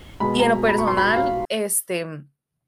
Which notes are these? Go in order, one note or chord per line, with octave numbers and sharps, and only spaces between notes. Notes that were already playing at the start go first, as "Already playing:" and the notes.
B2 G#3 B5
A#5
B5
C#6
C6
B5
F5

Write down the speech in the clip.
Y en lo personal, este,